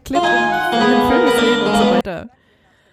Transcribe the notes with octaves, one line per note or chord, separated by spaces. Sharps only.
F4
D#4 G#5
F#5
A#3
B3 G#4
A#4
B3
D4
G#3
A#3
B3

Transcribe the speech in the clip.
Klit im, in dem Film gesehen und so weiter.